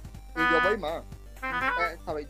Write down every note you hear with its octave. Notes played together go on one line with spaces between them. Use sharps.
B3
C4
B3
C4
B4
A4